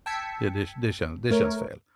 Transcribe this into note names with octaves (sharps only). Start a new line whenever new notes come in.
G5 A5 E6 G#6 B6 C#7
A3 A#4 C#5